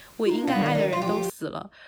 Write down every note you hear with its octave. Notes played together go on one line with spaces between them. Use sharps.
F4
A#3 D#4
D4
A#3
G3
D3
D#3 D4
D#4
F4
F3 G4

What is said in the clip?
我应该爱的人都死了，